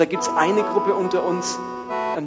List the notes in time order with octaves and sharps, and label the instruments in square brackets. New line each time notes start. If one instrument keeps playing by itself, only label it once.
[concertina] E4 A4
B3
A4
A4
B4
A4 C#5
B3 F#4
A3 F#4 B4 E5